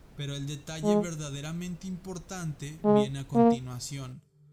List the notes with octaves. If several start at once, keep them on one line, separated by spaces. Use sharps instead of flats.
G#3
G#3
A#3